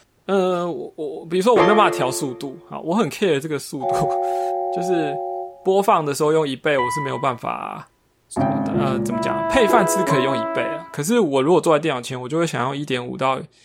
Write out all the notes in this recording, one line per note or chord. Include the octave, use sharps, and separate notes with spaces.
F4 A4 C#5 D#5 C6 D6
F#4 C#5 F5 G5 G#5
B5
G#1 C#3 G5
C#2 A#2
E4
F4 G#4 B4
C#4 E4 C6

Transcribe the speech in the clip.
呃，我我比如说我没有办法调速度啊，我很 care 这个速度，就是播放的时候用一倍，我是没有办法。呃，怎么讲？配饭吃可以用一倍啊，可是我如果坐在电脑前，我就会想用一点五到